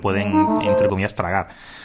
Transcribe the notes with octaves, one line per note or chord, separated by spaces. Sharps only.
G#3
D#4
A3
C5